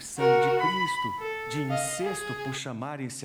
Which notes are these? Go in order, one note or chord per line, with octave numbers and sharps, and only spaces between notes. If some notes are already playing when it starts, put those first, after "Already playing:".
F#4 A#4
B5
A4
D#5 F5
G#4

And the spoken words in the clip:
sangue de Cristo, de incesto por chamarem-se